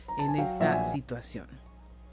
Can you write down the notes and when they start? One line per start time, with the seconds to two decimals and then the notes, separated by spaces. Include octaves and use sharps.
0.08 A#5
0.19 A5
0.28 G#5
0.38 F#3 F5 G5
0.60 A#1 E5 F#5
0.74 G#5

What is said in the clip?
en esta situación.